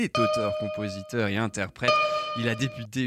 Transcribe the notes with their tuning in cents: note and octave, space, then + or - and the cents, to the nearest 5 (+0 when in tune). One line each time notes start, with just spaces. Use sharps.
D#5 -20
D#5 -40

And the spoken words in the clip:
est auteur, compositeur et interprète. Il a débuté